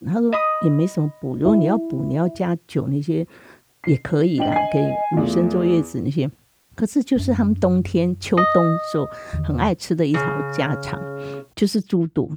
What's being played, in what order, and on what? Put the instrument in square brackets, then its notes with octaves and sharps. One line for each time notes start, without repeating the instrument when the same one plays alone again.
[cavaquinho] D#5 B5 D#6
[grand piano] E4
[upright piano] C7
[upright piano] D4 G5 F#7 [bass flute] D#5
[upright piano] G#5 C7
[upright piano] E2 F4 [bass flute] A3
[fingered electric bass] F#2 C#4 D4
[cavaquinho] D#5
[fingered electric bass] E2 D3 D#3
[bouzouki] C#3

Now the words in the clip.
他说也没什么补。如果你要补，你要加酒那些也可以啦，给女生坐月子那些。可是就是他们冬天秋冬时候很爱吃的一套家常，就是猪肚。